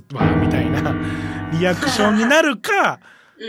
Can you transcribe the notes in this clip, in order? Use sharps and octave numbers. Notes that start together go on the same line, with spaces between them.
G1 E2 G#2 D#3